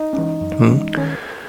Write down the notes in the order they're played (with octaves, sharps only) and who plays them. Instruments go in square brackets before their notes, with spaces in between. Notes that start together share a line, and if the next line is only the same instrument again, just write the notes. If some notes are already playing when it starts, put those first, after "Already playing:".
Already playing: [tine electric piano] D#4 D#5
[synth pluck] E3 G#3 C#4
F#2
E3 G#3 C#4
[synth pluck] D#3 [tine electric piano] C#4 C#5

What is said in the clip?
Hmm?